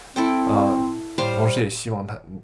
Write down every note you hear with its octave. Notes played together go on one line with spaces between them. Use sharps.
C4 E4 A4 G5
A2 G3 C5 F5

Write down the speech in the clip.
啊，同时也希望他